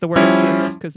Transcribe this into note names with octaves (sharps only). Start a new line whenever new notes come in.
F3 G3 C#4 E4